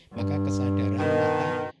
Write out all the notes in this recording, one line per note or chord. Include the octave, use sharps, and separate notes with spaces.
G2
B2 D#3